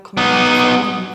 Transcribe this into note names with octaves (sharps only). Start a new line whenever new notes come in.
B3 D#4